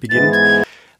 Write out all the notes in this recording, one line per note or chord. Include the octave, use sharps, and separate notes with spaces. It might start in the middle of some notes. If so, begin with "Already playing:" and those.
G#2 E3 G#3 B3 A6
G#6